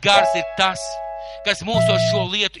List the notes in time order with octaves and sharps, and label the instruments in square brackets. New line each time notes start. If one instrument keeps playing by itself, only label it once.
[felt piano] C#5 E5 G#5
[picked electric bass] A#2 F3 [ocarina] E5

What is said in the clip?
gars ir tas, kas mūsos šo lietu